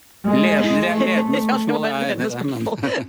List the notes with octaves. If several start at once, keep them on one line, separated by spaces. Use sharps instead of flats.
G#3
A3